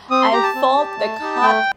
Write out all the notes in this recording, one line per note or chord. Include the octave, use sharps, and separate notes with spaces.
C4 D#6
C6
G4 A#5
A5
C4
G4
A3
D#4 G4
A3 G5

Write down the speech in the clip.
I felt the hot